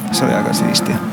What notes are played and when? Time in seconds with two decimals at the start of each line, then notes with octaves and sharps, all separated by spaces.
0.05 F#5
0.11 F3 G#5
0.32 D4
0.54 F3
0.76 F3